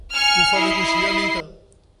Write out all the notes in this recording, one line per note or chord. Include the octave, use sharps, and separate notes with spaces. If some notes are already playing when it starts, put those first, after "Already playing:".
G#5 F6 C#7
E4 D#5 C7